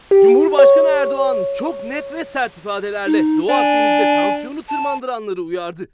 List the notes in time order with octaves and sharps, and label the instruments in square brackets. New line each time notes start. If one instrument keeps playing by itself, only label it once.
[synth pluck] G4
C#5
[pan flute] D#4
[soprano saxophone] D4 [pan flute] G#5
[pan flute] A5